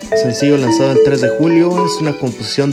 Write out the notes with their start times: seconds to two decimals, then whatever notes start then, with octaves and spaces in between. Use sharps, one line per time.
0.12 A4 E5
0.40 C#5
0.67 E4
0.95 A4
1.23 C#5
1.50 E4
1.77 G#4 B5
2.05 B4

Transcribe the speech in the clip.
Sencillo lanzado el 3 de julio, es una composición